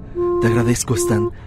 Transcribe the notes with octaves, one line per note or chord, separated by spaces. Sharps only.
F4
F4